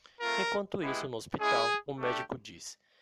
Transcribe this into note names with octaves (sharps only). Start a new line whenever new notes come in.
A3 C4 F4 A#4
G#3 B3 E4 G4
G#3 C#4 E4 G#4
A3 D4 G4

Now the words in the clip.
Enquanto isso, no hospital, o médico diz: